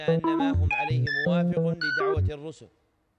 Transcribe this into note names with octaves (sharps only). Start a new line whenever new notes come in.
E3
E4
C#4
F2
G#5
B2
A6
F3
E3
F#6
G4
F#2